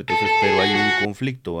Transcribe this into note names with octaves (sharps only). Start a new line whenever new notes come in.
A4
A4
G#4
F#4
F#4